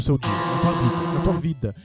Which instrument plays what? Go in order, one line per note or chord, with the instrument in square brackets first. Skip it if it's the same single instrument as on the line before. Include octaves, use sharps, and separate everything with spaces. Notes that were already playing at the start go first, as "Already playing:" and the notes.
[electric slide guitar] E3 F3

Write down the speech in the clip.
seu dia. Na tua vida. Na tua vida.